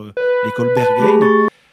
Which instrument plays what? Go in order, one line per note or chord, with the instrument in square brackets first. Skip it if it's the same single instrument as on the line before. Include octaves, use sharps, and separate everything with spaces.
[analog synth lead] B4
[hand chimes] A5
A3 G4 G#4
C#6 A6